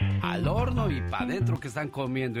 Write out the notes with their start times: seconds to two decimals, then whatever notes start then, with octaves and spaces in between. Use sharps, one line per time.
0.01 G2
0.23 F3
0.43 F#1
0.57 F1
0.77 F#1
0.89 F2
1.20 B3
1.41 A#2